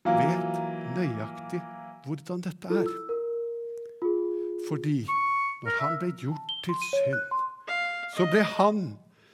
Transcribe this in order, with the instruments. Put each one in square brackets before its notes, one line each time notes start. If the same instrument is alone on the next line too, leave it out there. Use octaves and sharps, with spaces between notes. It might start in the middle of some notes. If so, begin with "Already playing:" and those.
[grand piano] E3 F#3 A#3 [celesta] F4 F5 A#5
[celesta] E4 F4 A4
E6
A#4
F4 G#4
[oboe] C#6
A#4
E5
[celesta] A5
G7
C6
D#7
C#5
F#6
C6
[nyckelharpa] F5
D#5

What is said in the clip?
vet nøyaktig hvordan dette er. Fordi når han ble gjort til synd, så ble han